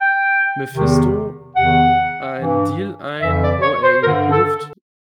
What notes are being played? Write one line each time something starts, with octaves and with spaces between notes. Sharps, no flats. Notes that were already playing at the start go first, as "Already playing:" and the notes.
Already playing: G5
E2 C3 D#3
E2 C3 D#3 F#5
G2 E3
F2 C#3 E3 E5
D5
C#5
C5
G2 D3 A#4
A4